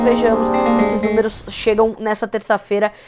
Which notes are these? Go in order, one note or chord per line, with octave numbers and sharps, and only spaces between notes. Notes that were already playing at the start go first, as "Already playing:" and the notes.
Already playing: G#2 F3 G#3 A#3 C4 D#4
C3 G3 D4 G#4 C5
C4
A#3
G#3
G#3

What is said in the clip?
Vejamos, esses números chegam nessa terça-feira,